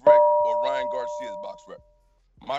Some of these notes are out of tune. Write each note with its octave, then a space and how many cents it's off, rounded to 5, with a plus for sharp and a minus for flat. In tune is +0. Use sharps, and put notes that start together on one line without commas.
D5 +25 A#5 +40